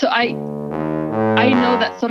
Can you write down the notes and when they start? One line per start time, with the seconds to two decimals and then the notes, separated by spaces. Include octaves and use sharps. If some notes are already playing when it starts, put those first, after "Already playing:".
0.22 D2
0.70 D#2
1.10 A2
1.52 F#2